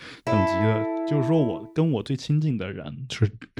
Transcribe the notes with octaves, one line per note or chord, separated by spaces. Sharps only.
E4 A4